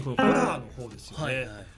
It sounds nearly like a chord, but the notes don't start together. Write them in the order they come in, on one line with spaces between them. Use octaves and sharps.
C4 G#3 E3 B3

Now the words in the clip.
このホラーの方ですよね、はいはい。